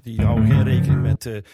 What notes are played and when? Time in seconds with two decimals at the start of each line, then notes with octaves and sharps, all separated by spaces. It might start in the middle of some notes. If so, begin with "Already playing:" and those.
0.18 D2 G#2 G#3
0.29 G#3
0.36 A2 A3
0.53 G#2 C#3 G#3
0.72 F3
0.89 F#2 C#3 F#3